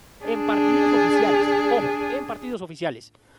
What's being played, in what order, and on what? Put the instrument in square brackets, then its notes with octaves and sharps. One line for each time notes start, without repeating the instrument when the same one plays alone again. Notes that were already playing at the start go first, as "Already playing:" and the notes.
[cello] D4 G#4